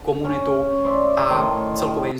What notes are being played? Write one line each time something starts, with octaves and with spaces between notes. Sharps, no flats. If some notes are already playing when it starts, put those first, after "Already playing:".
C#4
C5 D5 E5
A2 D#3 A5 C6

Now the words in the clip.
komunitu a celkově jim